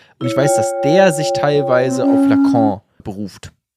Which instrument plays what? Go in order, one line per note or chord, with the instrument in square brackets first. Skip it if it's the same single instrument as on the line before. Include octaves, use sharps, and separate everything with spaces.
[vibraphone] E4 C#5
F4 C#5 G5
[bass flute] C4
C#4